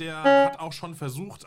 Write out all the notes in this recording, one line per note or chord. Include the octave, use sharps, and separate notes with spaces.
C#4